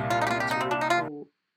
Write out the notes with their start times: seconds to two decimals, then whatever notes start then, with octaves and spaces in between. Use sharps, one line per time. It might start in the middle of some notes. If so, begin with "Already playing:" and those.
Already playing: C2 A#2 G3
0.10 F4
0.21 D#4
0.27 G4
0.31 F4
0.40 G4
0.51 D#4
0.61 C4
0.71 D4
0.81 D#4
0.90 F4